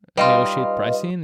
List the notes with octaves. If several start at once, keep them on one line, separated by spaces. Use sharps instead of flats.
G3 D#4 F4 B4 D#5 F5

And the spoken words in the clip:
negotiate pricing.